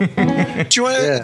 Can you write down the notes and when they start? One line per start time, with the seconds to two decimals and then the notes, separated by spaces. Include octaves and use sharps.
0.17 B3
0.23 E3
0.28 C#4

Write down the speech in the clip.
Do you want to?